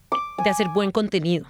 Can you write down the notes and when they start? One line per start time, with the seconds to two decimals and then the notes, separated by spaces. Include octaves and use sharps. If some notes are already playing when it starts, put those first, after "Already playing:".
0.12 D6
0.38 G#5